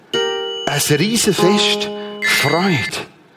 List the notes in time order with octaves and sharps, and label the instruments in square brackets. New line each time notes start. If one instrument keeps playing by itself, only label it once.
[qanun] G4 A#4 [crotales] F#7
[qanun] G#3
[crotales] A6 B6 C7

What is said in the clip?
Ein Riesenfest, Freude.